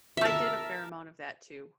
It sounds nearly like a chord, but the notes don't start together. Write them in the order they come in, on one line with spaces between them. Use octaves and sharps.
E5 A5 A#4